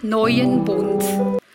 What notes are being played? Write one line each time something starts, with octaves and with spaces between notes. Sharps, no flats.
C2
G3
E3
G#4
G3
G3
B4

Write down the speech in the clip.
neuen Bund